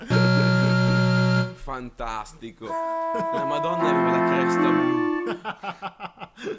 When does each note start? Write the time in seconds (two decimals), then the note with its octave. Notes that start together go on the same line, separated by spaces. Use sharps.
0.10 B2 F#3 F6
2.69 E4
3.79 F3 A3 C4 F4
4.58 D#4 D5 A5 C#6